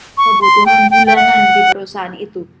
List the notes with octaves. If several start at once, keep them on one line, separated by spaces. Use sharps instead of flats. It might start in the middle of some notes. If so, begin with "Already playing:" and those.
C#6
C6
G5
G5
G5
F#5